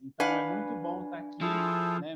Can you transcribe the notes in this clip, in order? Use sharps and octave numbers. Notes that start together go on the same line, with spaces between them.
D4 B4 F5 F#5 G#5
F3 E4 G#4 A4